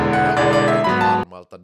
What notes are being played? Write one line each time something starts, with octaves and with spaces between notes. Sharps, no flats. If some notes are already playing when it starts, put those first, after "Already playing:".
Already playing: E1 E2 D3 G#3
F#5
E1 E2 D3 G#3 D5
D5
E5
G#2 F#3 B3 B5
A5